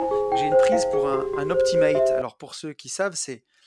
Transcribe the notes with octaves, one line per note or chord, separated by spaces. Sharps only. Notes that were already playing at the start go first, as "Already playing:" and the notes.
Already playing: E4 C5 G#5
G#4
E4 G5
C5
E4 F5
G#4
G4
G4
C5
C5
G4 E5